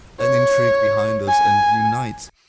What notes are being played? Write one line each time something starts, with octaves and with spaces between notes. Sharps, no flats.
C#5
G#5